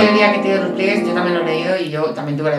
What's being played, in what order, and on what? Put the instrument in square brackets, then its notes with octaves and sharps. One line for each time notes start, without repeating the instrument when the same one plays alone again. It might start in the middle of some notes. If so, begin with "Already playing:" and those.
Already playing: [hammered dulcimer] G#3 A#3 C4
C3 D#3 G3
A#2 G3
G2 D3 F3 A#3
G#3
G3
G#3
C3 D#3 G3 A#3